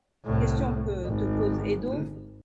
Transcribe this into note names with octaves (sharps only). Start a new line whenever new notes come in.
C2 A2
G#1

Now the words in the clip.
question que te pose Edo, mmh.